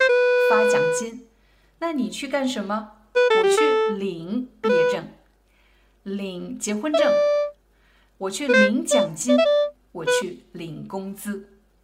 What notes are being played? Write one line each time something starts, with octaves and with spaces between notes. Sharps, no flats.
C5
B4
B4
A4
G4
A4
A4
B4
E5
D5
B4
C5
D5
D5
E5
D5
B4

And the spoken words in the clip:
发奖金。那你去干什么？我去领毕业证，领结婚证，我去领奖金，我去领工资。